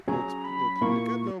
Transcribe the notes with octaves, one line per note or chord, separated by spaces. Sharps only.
F#3 C#4 G#4 A#5
B5
A#2 A#3 E4 C#6